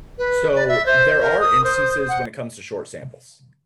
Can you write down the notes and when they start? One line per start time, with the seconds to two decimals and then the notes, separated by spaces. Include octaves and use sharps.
0.18 B4
0.55 D5
0.68 E5
0.86 C5
1.21 A#4
1.40 D#6
1.64 C5
2.09 F#5